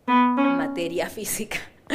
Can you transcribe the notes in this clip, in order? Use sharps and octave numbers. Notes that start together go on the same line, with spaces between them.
B3
C#4